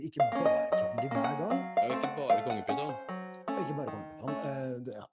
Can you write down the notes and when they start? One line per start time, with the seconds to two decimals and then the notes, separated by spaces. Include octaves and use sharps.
0.20 F5
0.32 A#3 C#4
0.45 D#5
0.72 F#3 D#5
0.98 F5
1.11 A#3 C#4
1.24 F#5
1.50 F#3 F5
1.77 F5
1.90 A3 C4
2.03 F#5
2.30 A3 F5
2.50 F#5
2.69 C#4 F#5
2.89 C5
3.09 F#3
3.48 A3 C#4
3.87 D#3
4.28 A3 C#4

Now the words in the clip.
Ikke bare klovneri hver gang, Ja, og ikke bare kongepyton. Og ikke bare kongepyton. Eh, ja.